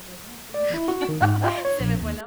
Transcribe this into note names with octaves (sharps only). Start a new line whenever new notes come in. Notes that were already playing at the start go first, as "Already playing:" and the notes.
D5
E4
F#4
D#3
G#2
F4
C#5
A#1
D#2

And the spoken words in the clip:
creo que me fui un poquito, se me fue la